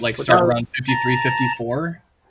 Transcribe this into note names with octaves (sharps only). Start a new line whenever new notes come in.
A5 A#5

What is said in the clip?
Like start Without- around 53, 54.